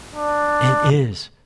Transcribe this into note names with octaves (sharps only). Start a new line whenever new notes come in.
D4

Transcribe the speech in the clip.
It is